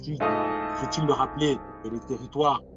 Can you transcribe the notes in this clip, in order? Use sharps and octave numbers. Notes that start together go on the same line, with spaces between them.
G#2 A3 F4 A4 D#5 F6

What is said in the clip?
qui, faut-il le rappeler, est le territoire